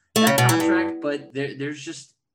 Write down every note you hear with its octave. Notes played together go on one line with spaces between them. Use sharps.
A3
C#3
B2
E3
G2